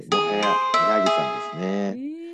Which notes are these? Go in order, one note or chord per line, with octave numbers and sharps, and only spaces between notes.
G#4
C5
E5
G#4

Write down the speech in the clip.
ですね。モヘア、ヤギさんですえね。